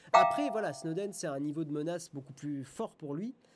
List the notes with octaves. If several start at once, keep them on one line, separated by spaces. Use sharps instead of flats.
E5 F5 G5 A#5 D6 E6